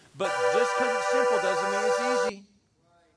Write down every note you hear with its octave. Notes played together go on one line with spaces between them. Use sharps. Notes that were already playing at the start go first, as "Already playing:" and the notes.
B4 D5 G5 F6